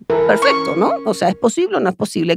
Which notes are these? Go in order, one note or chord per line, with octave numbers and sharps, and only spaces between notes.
E3 E4 A4 A#4
C#4 C#6